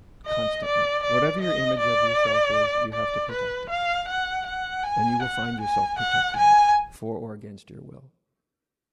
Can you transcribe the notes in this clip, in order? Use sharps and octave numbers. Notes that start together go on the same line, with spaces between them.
D#5
D5
D5
D#5
D5
D5
B4
F5
F#5
F#5
G#5
F#5
G#5
F#5
G#5